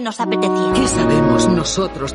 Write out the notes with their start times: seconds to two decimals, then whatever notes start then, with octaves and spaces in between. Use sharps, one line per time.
0.19 F#3 D#4 F#4
0.89 A#2 F#3 D#4 F#4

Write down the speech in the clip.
nos apetecía. ¿Qué sabemos nosotros